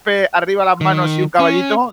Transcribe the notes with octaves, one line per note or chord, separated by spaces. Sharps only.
D#3
C#4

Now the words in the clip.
P. arriba las manos y un caballito.